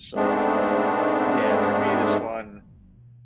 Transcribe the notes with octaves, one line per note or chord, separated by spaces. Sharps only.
G#2 G#3 A3 B3 C4 D4